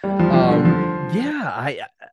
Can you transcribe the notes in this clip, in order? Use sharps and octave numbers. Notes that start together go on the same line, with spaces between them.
G3
F3
F3
D3
F3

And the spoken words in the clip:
um, yeah, I